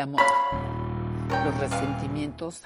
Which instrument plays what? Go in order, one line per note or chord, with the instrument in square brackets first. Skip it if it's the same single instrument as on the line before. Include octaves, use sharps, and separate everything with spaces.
[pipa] F#3 C#5 F5 [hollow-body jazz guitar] B5
[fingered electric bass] D#1
[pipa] A#4 C#5 G5
C3 E3 F5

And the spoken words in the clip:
amor. Los resentimientos